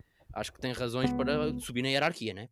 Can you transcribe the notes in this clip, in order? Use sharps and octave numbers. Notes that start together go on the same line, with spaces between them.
C#2 B3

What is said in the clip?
acho que tem razões para subir na hierarquia, né?